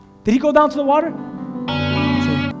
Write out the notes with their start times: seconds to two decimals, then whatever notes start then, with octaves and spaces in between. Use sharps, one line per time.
1.68 F#2 D3 C#4
1.96 B3 D4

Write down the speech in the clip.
Did he go down to the water and say,